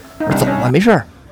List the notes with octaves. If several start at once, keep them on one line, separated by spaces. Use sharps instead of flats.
D#4
C2 D4
C#4